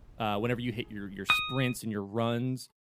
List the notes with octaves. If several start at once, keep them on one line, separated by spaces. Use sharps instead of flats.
D#6